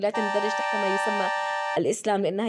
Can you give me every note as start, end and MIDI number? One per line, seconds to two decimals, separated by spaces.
0.14 1.75 74
0.14 1.75 79
0.14 1.75 81
0.14 1.75 82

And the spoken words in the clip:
لا تندرج تحت ما يسمى الإسلام لأنها